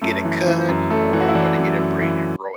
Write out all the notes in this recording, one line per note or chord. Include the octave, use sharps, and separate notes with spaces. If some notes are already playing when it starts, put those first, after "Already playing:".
F#2 A3 A4
E3
E3
F#2
F#2 A3 A4
E3
F#4
E4
E3 D4
F#2
F#2
E3